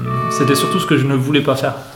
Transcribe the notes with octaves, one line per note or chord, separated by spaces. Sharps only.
B2 A3 F#4 A4 D6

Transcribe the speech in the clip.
c'était surtout ce que je ne voulais pas faire